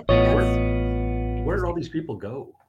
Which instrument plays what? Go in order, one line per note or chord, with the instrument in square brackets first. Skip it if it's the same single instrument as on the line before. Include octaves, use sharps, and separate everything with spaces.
[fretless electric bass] A1 A2 [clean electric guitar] B3 F4 D#5 [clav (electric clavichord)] C#5